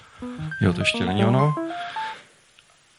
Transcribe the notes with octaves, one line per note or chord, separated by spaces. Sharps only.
B3
D#3
G6
F3
D#5
A#3
F#5
G3
C6
E4
F5
A5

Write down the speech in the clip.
Jo, to ještě není ono.